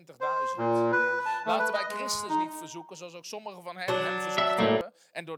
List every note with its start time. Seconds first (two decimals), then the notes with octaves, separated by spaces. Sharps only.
0.21 C5
0.58 A#2
0.92 B4
1.26 A5
1.46 A3
1.59 B4
1.74 D#5
1.89 G#3
2.29 D#4
3.88 F#3 D4
4.38 E5
4.58 A2 A3 A#3